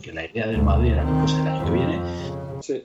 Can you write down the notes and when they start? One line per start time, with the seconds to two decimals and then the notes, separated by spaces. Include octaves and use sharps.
0.54 D2 B2
1.02 D#3 C4
1.59 F2
2.19 C#3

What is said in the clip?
que la idea del Madrid era que fuese el año que viene Sí.